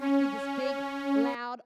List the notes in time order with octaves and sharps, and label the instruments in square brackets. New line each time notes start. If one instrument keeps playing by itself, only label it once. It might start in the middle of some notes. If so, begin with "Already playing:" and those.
Already playing: [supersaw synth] C#4